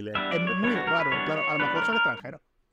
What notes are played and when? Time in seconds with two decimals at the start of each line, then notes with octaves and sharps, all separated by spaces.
0.15 E3 G3 B3 D4 E5
0.31 D5
0.47 C#5
0.63 E3 G3 B3 D4 C#5
0.76 F#4
0.87 A#4
1.00 B4
1.12 E3 G3 B3 D4 C#5
1.36 C#5
1.60 E3 G3 B3 D4 B4
1.76 A#4
1.93 A#4